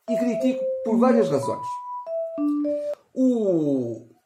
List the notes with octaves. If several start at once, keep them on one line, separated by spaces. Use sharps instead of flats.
E5
C5
A#3
C#5
B5
E5
D4
D5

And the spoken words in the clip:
E critico por várias razões. O...